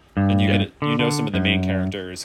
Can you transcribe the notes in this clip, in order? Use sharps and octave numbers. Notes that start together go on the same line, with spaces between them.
G2
D3
D3
F#2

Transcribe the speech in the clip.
and you Yeah. get it. You know some of the main characters